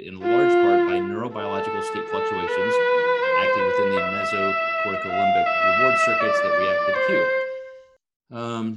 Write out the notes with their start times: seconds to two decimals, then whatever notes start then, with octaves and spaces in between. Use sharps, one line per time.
0.23 F4
1.35 A4
2.10 A4
2.47 B4
3.22 C5
3.59 B4
3.97 E5
5.09 F5
5.46 E5
6.21 D5
6.96 C5